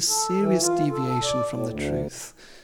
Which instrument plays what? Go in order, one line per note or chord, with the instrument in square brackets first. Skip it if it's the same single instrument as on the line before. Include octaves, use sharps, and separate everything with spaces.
[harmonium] A4
E3
F4
A4
A4
D5
A2
D2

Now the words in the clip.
serious deviation from the truth